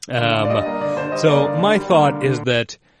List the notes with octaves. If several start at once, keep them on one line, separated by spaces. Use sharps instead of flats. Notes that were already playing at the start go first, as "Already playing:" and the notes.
D3 F5
D3
D5
G3 D#5
A#3
D3 D5
D3 C5
G3 D#5
A#3 D5
D3
D3
G3
A#3
D3
D3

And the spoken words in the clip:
Um, so my thought is that